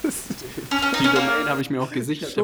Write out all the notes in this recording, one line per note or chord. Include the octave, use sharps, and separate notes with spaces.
C#4
C#4
D#4
C#4
A#3